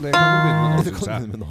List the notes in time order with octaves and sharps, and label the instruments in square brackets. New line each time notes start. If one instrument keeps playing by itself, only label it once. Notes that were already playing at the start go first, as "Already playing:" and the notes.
[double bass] D#3 [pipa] F4